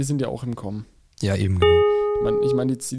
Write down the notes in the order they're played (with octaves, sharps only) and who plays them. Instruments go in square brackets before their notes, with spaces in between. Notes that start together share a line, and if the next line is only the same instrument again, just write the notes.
[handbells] G#4